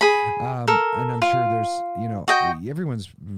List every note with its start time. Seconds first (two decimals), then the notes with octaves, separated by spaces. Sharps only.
0.01 G#4 B5
0.68 A4 A#4
1.22 F4
2.28 F#4 D#5 G5